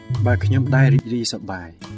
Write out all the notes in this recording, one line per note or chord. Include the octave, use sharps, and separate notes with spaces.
B2
G#2
F#2
G#2
B2
C#3